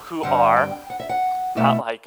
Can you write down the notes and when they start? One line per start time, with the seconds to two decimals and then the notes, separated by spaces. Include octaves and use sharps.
0.23 G2 D3 G3 C4 F#5
0.57 G5
0.90 F#5
1.00 E5
1.09 F#5
1.57 B2 A3 E4 E5